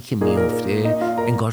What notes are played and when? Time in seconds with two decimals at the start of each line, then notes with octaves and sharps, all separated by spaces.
0.21 A#2 A#3 D#4 G#4
0.37 A#4
0.53 A#4
0.85 D#4 D#5
1.01 F4 F5
1.18 A#4 A#5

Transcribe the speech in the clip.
که میفته انگار